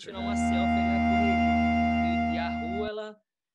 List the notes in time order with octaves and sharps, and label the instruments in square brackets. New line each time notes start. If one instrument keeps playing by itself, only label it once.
[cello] D#2 F5